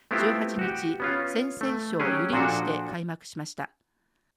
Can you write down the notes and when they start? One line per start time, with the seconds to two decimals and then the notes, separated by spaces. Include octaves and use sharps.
0.11 A3 B3 C4 E4 F4 G4
0.59 F#4 G4
1.00 B3 C#4 F4
1.61 A3
2.00 F#3 C#4 G4 G#4
2.33 A#2 F3 D4 F#4 A4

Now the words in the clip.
18日、陝西省油林市で開幕しました。